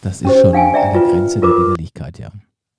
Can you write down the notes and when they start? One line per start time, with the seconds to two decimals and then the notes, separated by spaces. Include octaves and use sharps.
0.25 C#4 G4 C5
0.53 D4 F5 G5 G#5
0.74 D5 E5 G5 A#5
0.95 F4 B4
1.42 F4 A#4 B4 D6